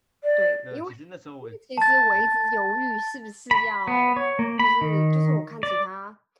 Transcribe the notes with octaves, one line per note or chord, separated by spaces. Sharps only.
D5
A5 A6
B5
B3
C#5
A#3
B5
D#3
D5